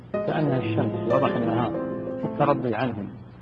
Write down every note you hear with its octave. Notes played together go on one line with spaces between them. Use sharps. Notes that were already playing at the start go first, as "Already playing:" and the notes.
G#3 D#5
F3
B3
A2
G#3
F3
C4 D5
G#3
E3
E3
C4
G#3
C4
A3
E3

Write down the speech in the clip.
كأنها الشمس في وضح النهار في الترضي عنهم